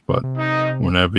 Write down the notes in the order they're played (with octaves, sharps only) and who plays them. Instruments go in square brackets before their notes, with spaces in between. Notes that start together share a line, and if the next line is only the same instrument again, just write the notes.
[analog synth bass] C3
C3
[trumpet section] D#4